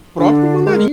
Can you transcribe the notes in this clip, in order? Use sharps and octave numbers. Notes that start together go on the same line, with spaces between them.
D3 D4
G#3 A#4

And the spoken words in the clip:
próprio mandarim,